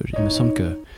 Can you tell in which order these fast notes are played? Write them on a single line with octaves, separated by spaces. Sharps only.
D#5 C#5 D#4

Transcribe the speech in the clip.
il me semble que